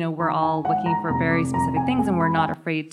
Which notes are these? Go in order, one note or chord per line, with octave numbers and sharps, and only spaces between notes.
D#3 A#5
G#5
G#3 F#5
A#5
F1 A#5
D6
F2 A#5
G#5
G#3 G#5
B5
G#5